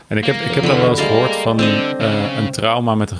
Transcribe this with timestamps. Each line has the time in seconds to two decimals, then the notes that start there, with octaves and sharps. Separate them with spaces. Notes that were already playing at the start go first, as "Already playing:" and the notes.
0.23 A#3
0.63 D3 E3 F#3 B5
0.98 G3 G#3 A4 A#4 F5
1.59 D3 C4 D4 D#5
2.00 C#3